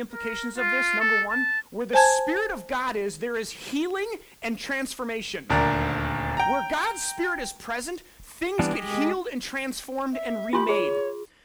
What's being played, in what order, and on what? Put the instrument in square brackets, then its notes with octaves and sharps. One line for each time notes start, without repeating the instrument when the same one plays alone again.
[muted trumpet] A#4
F4
A4
A5
[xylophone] C5 G#5 A5 G#6
[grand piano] D#1 D2 D3 D4 A#4 A#5
G5 A#5
[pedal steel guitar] E3 G3 B3 D4
G#3 G4 D#5
[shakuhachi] E5
[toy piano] F4 C6 [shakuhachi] G4
[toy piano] G#4 [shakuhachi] C#5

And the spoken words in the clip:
implications of this? Number one, where the Spirit of God is, there is healing and transformation. Where God's Spirit is present, things get healed and transformed and remade.